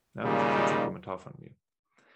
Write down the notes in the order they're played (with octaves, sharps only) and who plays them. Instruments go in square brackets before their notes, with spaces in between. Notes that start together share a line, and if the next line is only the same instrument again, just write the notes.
[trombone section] D#2 A#2 C#3 G3 G#3 D#4